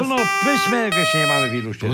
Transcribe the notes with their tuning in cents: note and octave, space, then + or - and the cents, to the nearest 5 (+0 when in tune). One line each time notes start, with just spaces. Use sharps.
G4 +5
D#5 +35